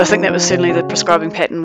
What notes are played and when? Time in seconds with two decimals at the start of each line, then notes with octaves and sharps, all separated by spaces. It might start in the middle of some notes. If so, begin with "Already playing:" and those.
Already playing: D#4
0.09 F3
0.30 F3
0.50 C3
0.69 C#3 F#4
0.89 G#3
1.10 G#3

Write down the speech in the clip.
I think that was certainly the prescribing pattern